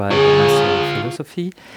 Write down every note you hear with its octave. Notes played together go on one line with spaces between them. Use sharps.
F4 G#4 C#5